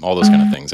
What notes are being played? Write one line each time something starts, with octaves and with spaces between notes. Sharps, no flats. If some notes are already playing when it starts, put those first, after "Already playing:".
G#3